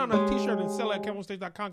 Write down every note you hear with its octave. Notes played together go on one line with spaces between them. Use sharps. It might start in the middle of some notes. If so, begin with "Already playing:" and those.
G#3 G4 C#5 D#5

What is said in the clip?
on a cute. T-shirt and sell it at KevOnStage.com